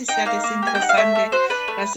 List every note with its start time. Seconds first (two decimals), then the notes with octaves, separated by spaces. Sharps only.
0.08 D#4 G5
0.26 A#3 F5
0.44 A#3
0.62 G4 G#5
0.75 G5
0.80 D#4 F#5
0.89 F5
0.97 A3 E5
1.15 A3
1.32 F#4 C5
1.50 D4 B4
1.68 A3